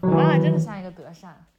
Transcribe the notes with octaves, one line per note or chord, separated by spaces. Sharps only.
D#3 E3 F#3